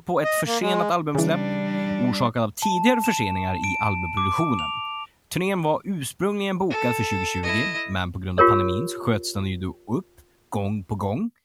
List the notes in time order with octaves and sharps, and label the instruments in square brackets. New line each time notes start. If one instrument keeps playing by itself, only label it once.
[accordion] D#5
A#3
G#3
[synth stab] C#3 E3 [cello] G3 D4
[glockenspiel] A5
E7
D7
D6
F7
[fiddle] A4
E4 D#5
[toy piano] F4 G4 A#4 C#5